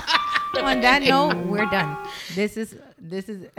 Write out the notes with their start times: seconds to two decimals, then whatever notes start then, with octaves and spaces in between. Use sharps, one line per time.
0.15 D6
0.54 F#4 C5 D#5 F#5
1.05 F3
1.58 G4 G#5 C#6 F6